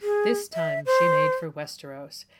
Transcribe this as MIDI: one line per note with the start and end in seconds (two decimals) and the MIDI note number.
0.01 0.37 68
0.54 0.80 76
0.86 1.34 72